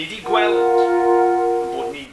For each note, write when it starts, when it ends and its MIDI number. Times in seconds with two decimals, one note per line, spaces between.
0.24 1.88 65
0.24 1.88 70
0.24 1.88 78